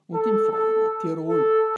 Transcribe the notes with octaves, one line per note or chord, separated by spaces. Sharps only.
A4
A4
A4